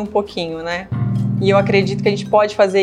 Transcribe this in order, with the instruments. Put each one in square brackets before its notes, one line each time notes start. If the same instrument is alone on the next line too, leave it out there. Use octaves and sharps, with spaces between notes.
[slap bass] A#2 C#3 G3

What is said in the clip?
um pouquinho, né? E eu acredito que a gente pode fazer